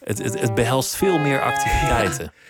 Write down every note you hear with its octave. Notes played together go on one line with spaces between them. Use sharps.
G3
F2 G#4
C#3 G#5
B3 E4 F4 E5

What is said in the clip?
Het, het, het, behelst veel meer activiteiten.